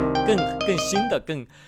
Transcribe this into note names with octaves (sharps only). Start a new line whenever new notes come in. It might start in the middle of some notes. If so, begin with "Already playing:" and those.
Already playing: C2 C3 D#3
G5
F5
D#5
D#5
G5